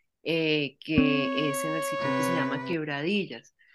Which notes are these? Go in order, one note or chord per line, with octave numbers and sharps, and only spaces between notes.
C4 C#5
C3 B4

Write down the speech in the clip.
eh, que es en el sitio que se llama Quebradillas.